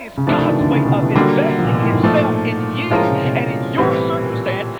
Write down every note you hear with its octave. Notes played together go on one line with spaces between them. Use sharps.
C#3
C3 F3 A3 D4
D#3
E3
D3
C#3
B2
E3
D3 F#3 G3 A#3
F3
A#2
B2
A2
G#2
A#2 F3 A3
A2 F3 G#3 C#4 F4 A#4
A#2
C#3
C3
B2
A2 E3 G3 C4
A#2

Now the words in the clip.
is God's way of investing Himself in you and in your circumstance